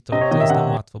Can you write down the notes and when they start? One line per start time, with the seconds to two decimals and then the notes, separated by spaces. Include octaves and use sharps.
0.12 C3 D#5
0.21 C#5
0.31 D#3 D#5
0.40 E5
0.50 C3 F#5